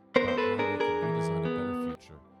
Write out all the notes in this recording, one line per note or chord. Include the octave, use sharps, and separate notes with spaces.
B3 A#4 C5
C5
A4 B4
D4 G#4 A#4
G#4 A#4
E3
B3